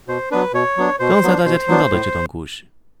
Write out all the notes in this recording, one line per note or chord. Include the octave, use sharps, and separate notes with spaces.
B2 C5
F#3 B3 D4 B4
B2 C#5
F#3 B3 D4
B2 C5
F#3 B3 D4
B2 C5
F#3 B3 D4
A2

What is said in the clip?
刚才大家听到的这段故事，